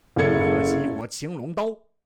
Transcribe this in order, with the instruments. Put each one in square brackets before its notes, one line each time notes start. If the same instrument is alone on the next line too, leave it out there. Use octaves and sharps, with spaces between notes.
[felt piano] F#1 C#3 E4 A4 G#6 C#7